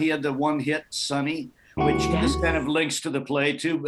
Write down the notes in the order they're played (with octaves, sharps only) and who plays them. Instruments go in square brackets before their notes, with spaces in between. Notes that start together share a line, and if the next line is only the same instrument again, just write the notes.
[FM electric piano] D2 E3 G3 A3 F#4 C#6